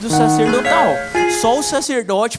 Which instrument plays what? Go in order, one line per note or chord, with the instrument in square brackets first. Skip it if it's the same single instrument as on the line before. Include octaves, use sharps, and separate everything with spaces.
[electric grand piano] D#3 F#5
[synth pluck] A3 B3 G#4
[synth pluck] C#5 G6 G#6 [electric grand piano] F5 B6
[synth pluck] F4 G#4 [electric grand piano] G#5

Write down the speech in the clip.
do sacerdotal. Só o sacerdote